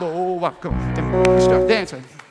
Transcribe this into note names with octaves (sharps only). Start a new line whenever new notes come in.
B1
F#3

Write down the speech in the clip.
Oh, welcome. And we start dancing.